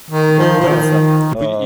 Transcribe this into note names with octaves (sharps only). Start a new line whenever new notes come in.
D#3
F3
F3
D#3